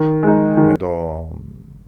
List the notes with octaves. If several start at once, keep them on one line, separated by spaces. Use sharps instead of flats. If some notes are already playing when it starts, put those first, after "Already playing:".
Already playing: D#3
G#3 D#4
D#3